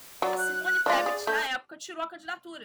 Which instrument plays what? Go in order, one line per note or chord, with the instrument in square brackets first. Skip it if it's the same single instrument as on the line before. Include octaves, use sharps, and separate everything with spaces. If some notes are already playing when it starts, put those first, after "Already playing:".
[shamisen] F#3 [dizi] D5
[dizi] F#6
F#6
[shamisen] F3 G#3 F4 [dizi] D5
[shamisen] G#4
[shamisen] A3 [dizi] G6